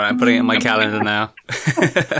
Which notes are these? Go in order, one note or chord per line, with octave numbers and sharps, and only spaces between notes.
B3
C#4